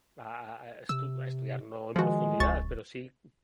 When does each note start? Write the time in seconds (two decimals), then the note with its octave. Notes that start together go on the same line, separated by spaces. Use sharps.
0.89 C3 E6
1.96 D#3 F3 G#3 F#4
2.40 D1 C#2 C#6 A6